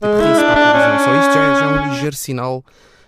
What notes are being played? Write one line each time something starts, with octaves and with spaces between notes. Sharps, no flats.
G#3
E4
D4
D4
C#4